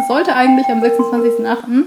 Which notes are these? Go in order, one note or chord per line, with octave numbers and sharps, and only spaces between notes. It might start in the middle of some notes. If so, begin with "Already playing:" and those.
Already playing: G5
C6
C6
G5
G5
A#4
C6
A#4
A#4